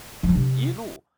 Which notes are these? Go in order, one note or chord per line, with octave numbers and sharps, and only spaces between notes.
F3
D4
C3